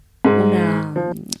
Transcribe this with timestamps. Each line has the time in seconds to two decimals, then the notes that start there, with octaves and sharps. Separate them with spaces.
0.25 G#2 G#3
0.96 F3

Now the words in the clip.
una mm,